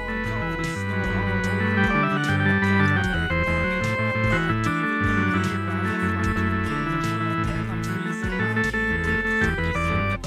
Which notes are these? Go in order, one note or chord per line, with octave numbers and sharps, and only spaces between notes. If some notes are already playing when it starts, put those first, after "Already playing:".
Already playing: B4
A3
A2
E3
E3
G2
F#3
G2
F#3
G2
A3
G3 G5
D3 D5
E5
D3 F#5
G2 G5
G5
G3 A5
G2 B5
D3 A5
F#3 G5
E2 F#5
E2 C5
E2
F#3
A2
A2
A2
E3 F#4
A2 E4
E3 D4
A3
G2
F#3
G2 E4
G2
F#3
A3
F#2
A3
F#2 E4
A3
D3
E3
A2
E3
A2
A2
E3
F#3
A3
F#3
B4
A2 A4
A3 A4
A3 A4
E2
A3
A3
E2 G4
E2 B4
E2 D5
G2